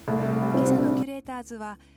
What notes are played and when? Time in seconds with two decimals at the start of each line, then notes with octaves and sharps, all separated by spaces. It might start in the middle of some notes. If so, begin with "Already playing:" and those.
0.08 C2 A3
0.25 C3
0.31 A3
0.42 G3
0.54 C4
0.61 C2
0.77 C2 D4